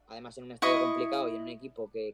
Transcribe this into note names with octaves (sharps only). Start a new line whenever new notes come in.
E4 D#5 C#6 D#6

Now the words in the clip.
además en un estadio complicado y en un equipo que,